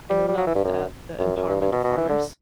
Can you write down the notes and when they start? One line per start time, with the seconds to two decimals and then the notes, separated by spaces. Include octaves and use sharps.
0.10 G3
0.28 G3
0.37 F#3
0.47 E3
0.55 G2
0.64 F#2
1.19 F#2
1.36 F#2
1.49 G2
1.61 G2
1.72 B2
1.84 B2
1.97 E3
2.09 D3